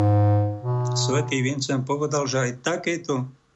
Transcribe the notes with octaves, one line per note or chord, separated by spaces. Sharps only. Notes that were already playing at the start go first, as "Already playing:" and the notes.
Already playing: G#2
B2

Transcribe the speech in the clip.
svätý Vincent povedal, že aj takéto